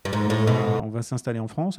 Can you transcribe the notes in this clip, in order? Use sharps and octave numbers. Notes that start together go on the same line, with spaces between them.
G2
G#2
A2
B2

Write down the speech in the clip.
on va, on va s'installer en France.